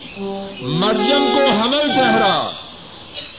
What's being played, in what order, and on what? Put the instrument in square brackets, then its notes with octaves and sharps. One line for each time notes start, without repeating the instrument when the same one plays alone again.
[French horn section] G3
B3 F#4
[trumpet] G#4
[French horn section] B2 D3 F3 [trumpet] G5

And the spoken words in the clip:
مریم کو حمل ٹہرا